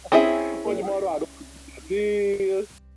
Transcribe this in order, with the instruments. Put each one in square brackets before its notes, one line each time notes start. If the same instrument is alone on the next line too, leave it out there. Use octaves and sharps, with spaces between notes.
[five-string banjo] C4 C#4 E4 G#4 E5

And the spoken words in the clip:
onde mora o Haroldo Dias.